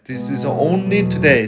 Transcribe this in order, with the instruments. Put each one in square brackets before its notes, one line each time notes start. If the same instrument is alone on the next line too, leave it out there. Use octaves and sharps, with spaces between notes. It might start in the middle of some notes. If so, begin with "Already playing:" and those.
[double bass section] B2 G#3 B3
E2 B2 F#3 A3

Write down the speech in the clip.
This is only today.